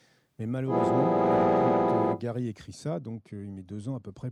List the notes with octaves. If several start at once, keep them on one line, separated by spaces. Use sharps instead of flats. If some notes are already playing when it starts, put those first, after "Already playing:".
A#2 F3 G3 B3 E4 G#4